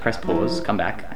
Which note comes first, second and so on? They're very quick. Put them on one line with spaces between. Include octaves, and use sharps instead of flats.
F#3 E4 D#4 F3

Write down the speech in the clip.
Press pause, come back.